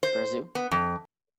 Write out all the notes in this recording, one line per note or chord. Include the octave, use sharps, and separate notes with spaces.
C5
B3
F2